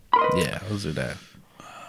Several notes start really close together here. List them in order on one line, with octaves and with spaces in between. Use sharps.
B5 A#4 C6 D#5 B4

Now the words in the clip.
Yeah, let's do that.